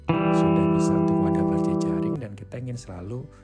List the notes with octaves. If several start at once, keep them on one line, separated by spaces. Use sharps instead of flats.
E3 G3